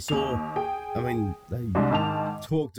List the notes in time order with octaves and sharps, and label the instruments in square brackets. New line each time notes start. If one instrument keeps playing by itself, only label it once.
[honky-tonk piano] D#2 F7
G#4 G5
C2 C3 G#3 D4
G#2 D#3 A5 D6 F7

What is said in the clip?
saw, I mean, they talked